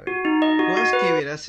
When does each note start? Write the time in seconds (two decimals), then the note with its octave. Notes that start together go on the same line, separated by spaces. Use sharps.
0.07 F#4
0.25 D#4
0.42 D#5
0.59 F#4
0.77 F#4
0.93 B4